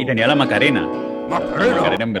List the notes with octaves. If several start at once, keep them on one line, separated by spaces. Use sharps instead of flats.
B2 F#3 A3 D4
C#4 D#4
D4
C#4 D#4
B2 F#3 A3
B2 F#3 A3
B2 F#3 A3 D4
D#4
D4
C3 E3 G3 A#3 D#4 F4